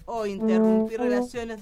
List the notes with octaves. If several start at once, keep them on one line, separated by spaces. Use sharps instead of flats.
A3
B3